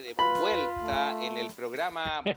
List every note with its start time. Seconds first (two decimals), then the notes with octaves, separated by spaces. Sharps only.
0.19 F4 B4 B5
0.83 A3